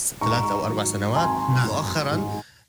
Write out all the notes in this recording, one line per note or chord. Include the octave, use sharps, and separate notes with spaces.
G#2 A#5 C#6
F#3
C4 G#5 C6
G#2
G#2